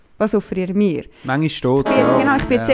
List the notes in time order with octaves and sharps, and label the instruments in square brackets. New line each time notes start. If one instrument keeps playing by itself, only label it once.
[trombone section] E2 G#3 C#4 [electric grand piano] A3 D#4 E4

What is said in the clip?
Was offerieren wir? Manchmal steht Ich bin jetzt, ja, genau, ich bin jetzt ja.